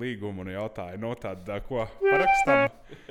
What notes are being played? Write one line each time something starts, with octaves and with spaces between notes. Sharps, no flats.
G4
G5
C#4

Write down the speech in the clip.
līgumu un jautāja, no nu, tāda, ko parakstām.